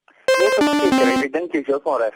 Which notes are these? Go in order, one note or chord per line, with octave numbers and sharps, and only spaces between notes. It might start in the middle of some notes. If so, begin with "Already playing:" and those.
C5
D4
C4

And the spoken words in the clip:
Nee, verseker, ek, ek dink jy is heeltemal reg.